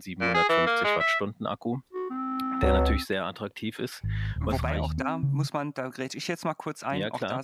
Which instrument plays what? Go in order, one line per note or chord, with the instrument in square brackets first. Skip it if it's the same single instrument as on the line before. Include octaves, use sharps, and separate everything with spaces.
[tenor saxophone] A#2
G#4
E3
A#3
G#3
E5
[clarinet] F#4
C4
[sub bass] C#2 [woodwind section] B2 F#3
[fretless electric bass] G#1
D#1
D#2
C4
C#3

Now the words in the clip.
750 Wattstunden Akku der natürlich sehr attraktiv ist. Wobei auch da muss man, da grätsch ich jetzt mal kurz ein, ja, auch da